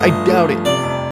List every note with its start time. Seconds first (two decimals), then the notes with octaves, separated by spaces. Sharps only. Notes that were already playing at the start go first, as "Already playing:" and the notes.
Already playing: G1 A3 D#5
0.10 F3
0.28 A3
0.47 F3
0.65 C3 D5
0.83 F2